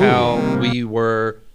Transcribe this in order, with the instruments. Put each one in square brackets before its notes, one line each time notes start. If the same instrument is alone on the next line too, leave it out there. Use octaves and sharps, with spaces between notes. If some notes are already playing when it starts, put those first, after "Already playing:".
Already playing: [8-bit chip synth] D#3
[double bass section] C3 G3 A#3